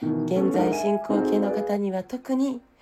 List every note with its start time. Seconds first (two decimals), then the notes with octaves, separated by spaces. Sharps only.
0.02 B2 D#3 E3
0.35 A3 B3 C#4 A4
0.54 G#3 D4 D#4 A4 A#4 F#5
0.71 E5 G#5 D#7
1.09 C4 D#4 F#4 G#4 A4 C5
1.42 G#4 B4 D5 F5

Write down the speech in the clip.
現在進行形の方には特に